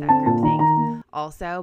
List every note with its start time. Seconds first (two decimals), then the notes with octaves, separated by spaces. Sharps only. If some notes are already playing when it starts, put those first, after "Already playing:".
Already playing: D3
0.09 C4 A5
0.26 A#2 A5
0.43 D#3 A#5
0.59 D#3 A#5
0.77 A#3